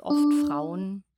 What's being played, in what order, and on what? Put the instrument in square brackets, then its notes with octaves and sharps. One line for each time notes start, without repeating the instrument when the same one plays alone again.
[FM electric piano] D4